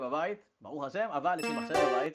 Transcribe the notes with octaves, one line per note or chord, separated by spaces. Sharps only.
A#3 E7
F#4 G4 C5 D5